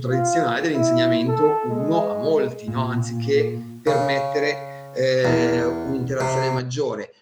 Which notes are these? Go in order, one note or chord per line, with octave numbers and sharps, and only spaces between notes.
F4
E4
A4
G#3
A#2
C#3
E2
C3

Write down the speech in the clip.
tradizionale dell'insegnamento uno a molti, no? anziché permettere eh, un'interazione maggiore.